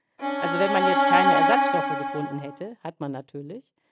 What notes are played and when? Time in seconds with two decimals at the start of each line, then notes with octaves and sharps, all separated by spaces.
0.21 C#4 D4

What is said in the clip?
Also wenn man jetzt keine Ersatzstoffe gefunden hätte, hat man natürlich,